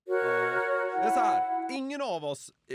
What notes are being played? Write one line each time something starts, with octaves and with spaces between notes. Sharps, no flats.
F#4 A#4 C#5
E4 F#5